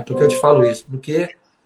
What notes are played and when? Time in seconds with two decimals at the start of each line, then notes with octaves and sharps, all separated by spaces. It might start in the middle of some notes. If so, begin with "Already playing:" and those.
0.12 B2 G3 B3 C5
0.43 D5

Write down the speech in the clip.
Por que eu te falo isso? Porque